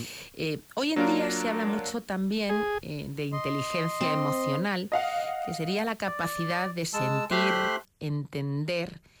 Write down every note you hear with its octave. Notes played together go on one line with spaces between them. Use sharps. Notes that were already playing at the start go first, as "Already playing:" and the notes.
F#3 A#3 D4 F4 A#4
G#4
D#5 C6
C4
D#5 F5 F#5
D5
G#3 A5 E6
A3 G4 C5 E5 C6 F#6